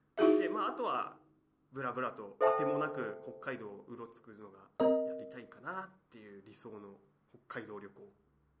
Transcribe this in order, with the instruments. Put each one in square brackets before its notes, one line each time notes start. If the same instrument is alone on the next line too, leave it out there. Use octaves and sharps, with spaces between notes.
[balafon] D#4 E4 F#4 G#4 E5
[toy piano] A4 C5 E5 G5 A5
[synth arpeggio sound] C4 A#4 D#5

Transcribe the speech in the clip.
で、まああとは、ブラブラと当てもなく北海道をうろつくのがやりたいかなっていう理想の北海道旅行。